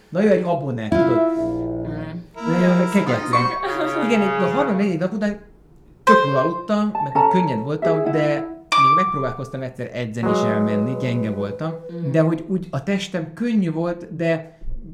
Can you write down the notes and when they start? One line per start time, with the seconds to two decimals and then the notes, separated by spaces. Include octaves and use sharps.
0.92 E4 F4 E5
1.37 A#1
2.36 E4 A#4
3.06 D#4 F4
3.33 G3 F#4 C5 C#6
3.67 C#3
6.07 C5
6.95 A5
7.15 C#4 A4 A5 A#5
7.82 E4 G#4 E5
8.05 E4 F#5
8.72 D6
10.23 F#3 G#3 B4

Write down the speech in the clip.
Na jó, egy abonett, tudod? Mm. Kegyetlen. Igen, de a harmadik, negyedik nap után tök jól aludtam, meg úgy könnyed voltam, de még megpróbálkoztam egyszer edzeni is elmenni, gyenge voltam, mm. de hogy úgy a testem könnyű volt, de